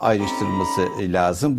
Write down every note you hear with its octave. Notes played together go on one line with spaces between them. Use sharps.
A3 C4 C#4 D#4 F4 G4 A#5 B5